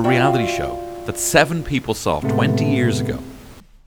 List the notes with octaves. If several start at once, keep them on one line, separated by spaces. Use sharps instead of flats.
F4 F#4 D5 E5 F5 G5
A2 C3 G#3 A3 B3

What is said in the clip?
reality show that seven people saw 20 years ago.